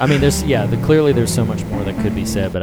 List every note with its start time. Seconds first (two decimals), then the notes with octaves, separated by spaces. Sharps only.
0.19 D2 F#3 G3
0.53 A#2 D3 F#3 C#4
1.11 F2 G#2 E3 F#3
1.72 F#1 B1 C#3 D4
1.97 D1 C2 A2 A3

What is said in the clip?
I mean, there's yeah, the, clearly there's so much more that could be said, but